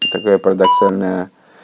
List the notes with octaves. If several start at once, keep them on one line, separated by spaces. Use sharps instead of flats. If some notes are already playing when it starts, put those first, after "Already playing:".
F7
B5